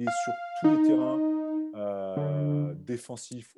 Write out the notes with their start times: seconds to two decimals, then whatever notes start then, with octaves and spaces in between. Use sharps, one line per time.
0.07 F5
0.64 D#4
2.17 D3